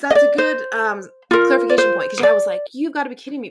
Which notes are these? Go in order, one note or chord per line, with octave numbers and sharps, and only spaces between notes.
D#5
D5
C5
F4 A#4
D5
C5
D5